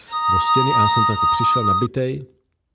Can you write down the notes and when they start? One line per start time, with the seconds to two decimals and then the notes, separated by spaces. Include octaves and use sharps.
0.12 A#5 D#6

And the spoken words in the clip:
o stěny a já jsem tam jako přišel nabitej